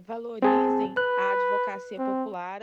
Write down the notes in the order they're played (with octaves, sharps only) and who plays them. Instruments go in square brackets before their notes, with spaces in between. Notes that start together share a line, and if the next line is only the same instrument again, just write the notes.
[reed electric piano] C4 G#4 A5
[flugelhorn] B4 [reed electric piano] F#6
[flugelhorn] C4